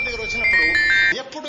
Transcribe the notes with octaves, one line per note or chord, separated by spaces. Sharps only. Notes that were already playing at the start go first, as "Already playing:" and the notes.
Already playing: D7
C7
A#6
C7
A6
G6